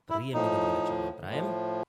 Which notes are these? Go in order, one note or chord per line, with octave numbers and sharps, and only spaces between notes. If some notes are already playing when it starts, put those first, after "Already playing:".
E4
A2 F3 D#4
A2 F3